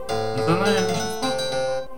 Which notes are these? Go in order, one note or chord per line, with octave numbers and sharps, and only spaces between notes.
A2 F5
A2
A3 G5
F#5
F5
A3
F#5
C3 G5
G5
C3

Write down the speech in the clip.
Национальное меньшинство?